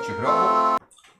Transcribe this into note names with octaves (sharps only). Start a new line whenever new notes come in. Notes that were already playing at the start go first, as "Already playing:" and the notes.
Already playing: A#4
A3 C4 F4 A4